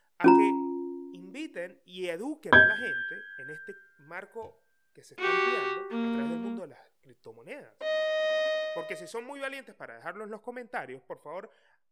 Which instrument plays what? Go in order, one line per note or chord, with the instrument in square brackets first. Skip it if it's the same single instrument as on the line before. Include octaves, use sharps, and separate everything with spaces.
[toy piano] C#4 F4 A#5
[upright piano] G6 G#6
[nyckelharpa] F#4 G4
A#3
[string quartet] D#5